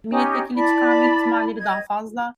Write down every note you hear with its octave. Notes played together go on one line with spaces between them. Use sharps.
C#4 D#4 G4
E4 D5 A5 B5
D#5 G#6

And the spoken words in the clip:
milletvekili çıkarma ihtimalleri daha fazla